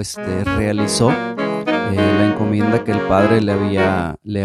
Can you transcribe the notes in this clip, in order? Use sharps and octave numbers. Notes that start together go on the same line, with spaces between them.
B2 G#3
A#2 A#3 C#4
F#2 E3 G#3 C#4
A#2 F#3 A#3 B3
C#3 E3 G#3 C#4
G#2 F#3 A#3 B3 D#4
F#2 C#3 G#3 D#4 F#4
C#3 F#3 A#3
G#2 F#3 A#3
C#3 F#3 A#3
F#2 C#3 G#3 E4 G#4
B2 G#3
C#3 E3 G#3 F#4 A#4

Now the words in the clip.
este, realizó eh, la encomienda que el Padre le había, le